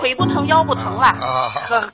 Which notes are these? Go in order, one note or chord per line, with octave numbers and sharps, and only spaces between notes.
F#2 A2 F#3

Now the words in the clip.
腿不疼，腰不疼了。啊啊。